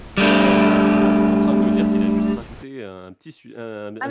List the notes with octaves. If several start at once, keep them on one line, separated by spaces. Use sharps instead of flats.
G3 A3 D4